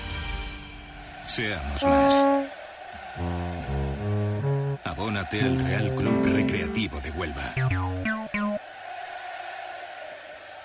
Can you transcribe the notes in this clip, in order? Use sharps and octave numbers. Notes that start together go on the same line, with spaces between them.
C#4
F2
C#2
G#2
C#3
C3
G3 A3
C3
F#2
A3
G#3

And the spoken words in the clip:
Seamos más. Abónate al Real Club Recreativo de Huelva.